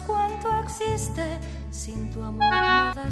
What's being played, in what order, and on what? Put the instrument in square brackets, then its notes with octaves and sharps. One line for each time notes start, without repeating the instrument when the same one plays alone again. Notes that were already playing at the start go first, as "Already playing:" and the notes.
[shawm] G#5
F#4
F#4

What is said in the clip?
cuanto existe, sin tu amor nada